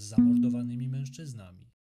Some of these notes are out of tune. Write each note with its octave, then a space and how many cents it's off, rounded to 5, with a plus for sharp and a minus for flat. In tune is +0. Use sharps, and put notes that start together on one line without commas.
B3 -35